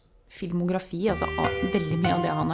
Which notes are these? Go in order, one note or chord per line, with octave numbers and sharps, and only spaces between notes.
D#2 G4
B4 F5
D#3 F4 F#5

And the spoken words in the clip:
filmografi, altså veldig mye av det han